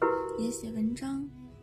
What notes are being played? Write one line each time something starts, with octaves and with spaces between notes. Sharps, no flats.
E4 F#4 G4 A#4 B4